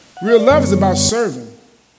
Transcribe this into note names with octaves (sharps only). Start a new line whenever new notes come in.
F#5
E5
D5
F#2 D3 G3 B3 C#5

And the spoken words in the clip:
Real love is about serving.